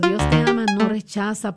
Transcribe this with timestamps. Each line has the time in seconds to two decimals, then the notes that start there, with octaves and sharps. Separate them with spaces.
0.03 F4
0.19 D2
0.32 D#3
0.47 G4
0.68 G#5
0.80 A3